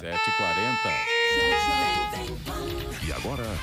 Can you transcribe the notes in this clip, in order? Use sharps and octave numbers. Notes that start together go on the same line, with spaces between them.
A4
A#4
G#4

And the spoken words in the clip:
7h40. E agora,